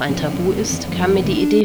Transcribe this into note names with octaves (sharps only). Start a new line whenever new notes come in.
G#2 C3 F3 C#4
F#1 B1
F2 E3
F#2 F3 G3
B1 A2 D#3 G#3
D4